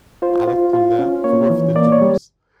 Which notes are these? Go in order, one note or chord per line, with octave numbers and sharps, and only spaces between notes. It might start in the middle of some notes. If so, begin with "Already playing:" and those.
F4 C5
F4
F4
C#4
A#3 C#5
E3
A#3 D5
C#5
G3